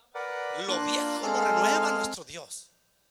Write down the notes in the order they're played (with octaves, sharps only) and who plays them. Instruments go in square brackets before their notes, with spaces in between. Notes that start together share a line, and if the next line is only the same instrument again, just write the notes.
[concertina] A#4 B4 D5 F#5
A#3 D4 F4 F#6
G#3 C4 G#4 A4 F5 F6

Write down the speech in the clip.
Lo viejo lo renueva nuestro Dios.